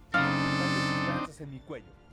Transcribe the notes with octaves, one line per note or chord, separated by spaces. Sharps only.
F#2 C#3 C4 D4 D#4 A4 F5